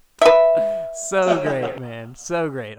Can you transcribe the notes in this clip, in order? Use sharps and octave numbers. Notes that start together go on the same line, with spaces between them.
B4 E5